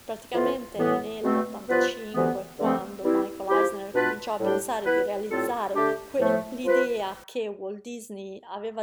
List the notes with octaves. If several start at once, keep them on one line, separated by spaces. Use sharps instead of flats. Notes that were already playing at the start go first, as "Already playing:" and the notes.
F2 E3 B3 F4
A2 E3 B3
B2 A3 C4
G2 F3 B3 F4 B4
D2 C3 E3 B3
G2 D3 F3 A3 C4
E3 G3 C4 E4
F3 C4 E4 G4
B2 B3 D4 F4 B4
A2 G3 D4 G4
E3 B3 E4 B4
A2 G3 C4 F4 A4
D3 A3 D4 G4
A2 F3 A3
F3 C4 F4 B4